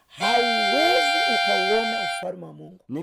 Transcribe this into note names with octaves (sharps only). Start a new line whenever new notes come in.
F5 G5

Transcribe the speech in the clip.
hauwezi ukauona ufalume wa mungu.